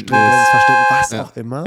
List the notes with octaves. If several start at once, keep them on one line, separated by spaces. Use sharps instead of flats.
C5 G#5